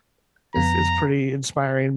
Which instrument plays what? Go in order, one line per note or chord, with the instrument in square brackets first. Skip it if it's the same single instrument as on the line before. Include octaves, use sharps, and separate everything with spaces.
[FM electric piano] F2 B3 [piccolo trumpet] A#5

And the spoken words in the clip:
is is pretty inspiring.